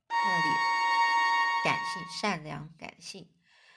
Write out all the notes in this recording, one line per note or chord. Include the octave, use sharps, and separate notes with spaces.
A#5 C#6